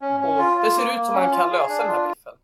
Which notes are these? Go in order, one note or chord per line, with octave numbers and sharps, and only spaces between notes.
C#4
C#4
F4
F4
A#3
A#3
C#4
F4
G#4
D4
F4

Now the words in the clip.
Och det ser ut som att han kan lösa den här biffen.